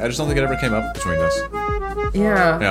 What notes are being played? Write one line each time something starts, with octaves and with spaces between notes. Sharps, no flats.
E3
F5
C#5
G#4
G4
G#4
E3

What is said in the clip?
I just don't think it ever came up between us. Yeah. Yeah.